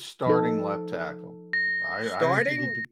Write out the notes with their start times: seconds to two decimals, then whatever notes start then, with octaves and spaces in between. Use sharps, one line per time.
0.26 F3 D#4 A4
1.53 A#6